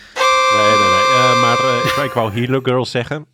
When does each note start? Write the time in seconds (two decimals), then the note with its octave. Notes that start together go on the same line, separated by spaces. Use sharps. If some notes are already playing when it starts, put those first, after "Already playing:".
0.16 C5 D6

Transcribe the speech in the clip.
Nee, nee, nee. Eh, maar eh, ik, wou- ik wou Healer Girl zeggen.